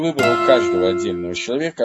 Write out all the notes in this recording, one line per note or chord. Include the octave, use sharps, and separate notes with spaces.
F4 E5